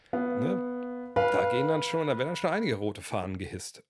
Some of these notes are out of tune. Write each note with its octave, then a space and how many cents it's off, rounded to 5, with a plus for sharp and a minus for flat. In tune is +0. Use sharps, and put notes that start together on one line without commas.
B3 +0 F5 -15
B4 -20 F5 +0